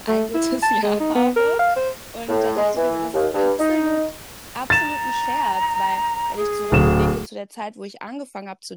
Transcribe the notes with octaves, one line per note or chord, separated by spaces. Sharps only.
A3
E4
A5
G#3
D#4
B3
A#4
F5
C5
A2
G#3
E3
D#2
G2
D#4
A#5 A6 E7
G#4
D1 E7